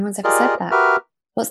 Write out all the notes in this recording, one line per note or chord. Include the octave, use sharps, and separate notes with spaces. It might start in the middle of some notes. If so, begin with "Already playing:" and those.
F4 G4 G#4 A#4 D5 D#5
F#4 G4 A#4 B4 E5 F6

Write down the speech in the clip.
one's ever said that. What's